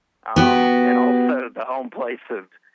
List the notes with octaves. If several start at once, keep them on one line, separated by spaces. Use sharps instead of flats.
B3 F#4 G4